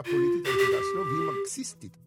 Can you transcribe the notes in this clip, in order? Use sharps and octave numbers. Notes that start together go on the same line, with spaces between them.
F4
G4
G4
G4